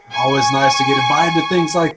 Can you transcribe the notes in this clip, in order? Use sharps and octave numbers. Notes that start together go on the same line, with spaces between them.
G#5 C#6